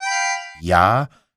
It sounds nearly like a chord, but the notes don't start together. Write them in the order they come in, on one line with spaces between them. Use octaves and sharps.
G5 B5 F5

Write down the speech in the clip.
Ja,